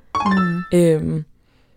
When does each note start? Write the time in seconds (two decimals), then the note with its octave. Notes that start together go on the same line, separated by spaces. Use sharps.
0.15 C#6
0.20 G#5
0.26 C6
0.31 A6
0.37 E6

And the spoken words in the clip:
Mm. Øhm,